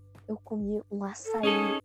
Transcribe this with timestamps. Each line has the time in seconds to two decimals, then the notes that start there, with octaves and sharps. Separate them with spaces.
1.25 A4
1.43 C#4 D#4 G#4 A4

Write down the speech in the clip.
eu comi um açaí.